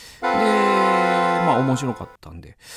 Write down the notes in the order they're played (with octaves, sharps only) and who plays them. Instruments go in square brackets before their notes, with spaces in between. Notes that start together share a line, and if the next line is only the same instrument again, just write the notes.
[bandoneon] C4 F4 A4 B4 F5 F#5